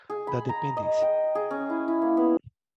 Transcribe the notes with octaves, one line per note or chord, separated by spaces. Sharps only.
G#4
B5
A#5
D#5
G5
G#4
C#4
E4
E4
A#3
B3